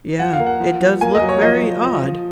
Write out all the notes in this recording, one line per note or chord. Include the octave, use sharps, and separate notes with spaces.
F3 F#5
F5
A#3
F#5
F3
F3
A#3 G#5
D#5
F#3
C#5
F3 D#5
F3
F3
F3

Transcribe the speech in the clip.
Yeah, it does look very odd.